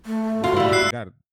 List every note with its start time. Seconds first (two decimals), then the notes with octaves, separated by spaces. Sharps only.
0.06 A3
0.44 F4 F#4 F5
0.56 G3 E4
0.72 E6 F#6 C7